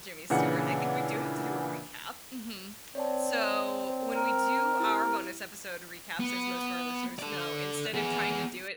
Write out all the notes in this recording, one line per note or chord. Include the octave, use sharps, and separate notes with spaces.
A#2 C#3 E3 D4 F#5 C#7
C4 C#5 D5 A5
A#4
E4 G4
B3
A4 D5
B3 G#4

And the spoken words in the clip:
Jimmy Stewart, I think we do have to do a recap. Mm-hmm. So when we do our bonus episode recaps, as most of our listeners know, instead of trying to do it